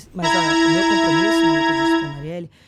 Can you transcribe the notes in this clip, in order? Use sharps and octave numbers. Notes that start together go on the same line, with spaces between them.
E4 A#5 G#6